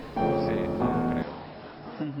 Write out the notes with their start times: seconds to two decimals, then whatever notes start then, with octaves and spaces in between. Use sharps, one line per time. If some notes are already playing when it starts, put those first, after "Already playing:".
0.16 F1 F2 C#3 F3 G5
0.80 F1 E2 B2